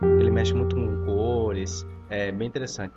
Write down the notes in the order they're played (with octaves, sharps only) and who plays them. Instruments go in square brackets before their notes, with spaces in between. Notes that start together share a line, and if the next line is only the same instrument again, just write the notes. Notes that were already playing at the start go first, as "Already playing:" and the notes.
[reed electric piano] F2 G4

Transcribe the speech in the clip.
Ele mexe muito com cores, é bem interessante.